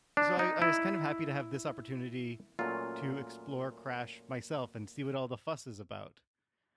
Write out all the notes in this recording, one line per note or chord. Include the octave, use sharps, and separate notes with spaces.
D4
D#4
E4
A#2 F#3 A3 C#4 F4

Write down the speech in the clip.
so I, I was kind of happy to have this opportunity to explore Crash myself and see what all the fuss is about.